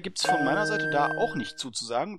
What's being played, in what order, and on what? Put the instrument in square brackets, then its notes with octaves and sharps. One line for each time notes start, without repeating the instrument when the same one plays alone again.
[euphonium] D#3 [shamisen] C#5 F#5 [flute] G6